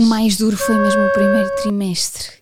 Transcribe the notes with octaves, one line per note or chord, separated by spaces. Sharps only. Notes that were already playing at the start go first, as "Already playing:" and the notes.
C#5 G6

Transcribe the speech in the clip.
O mais duro foi mesmo o primeiro trimestre.